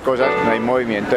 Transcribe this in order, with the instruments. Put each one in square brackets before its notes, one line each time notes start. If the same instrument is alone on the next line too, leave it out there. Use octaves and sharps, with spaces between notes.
[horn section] F#3 B3 D4 [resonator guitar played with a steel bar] A4
[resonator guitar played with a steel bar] B4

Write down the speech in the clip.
cosas, no hay movimiento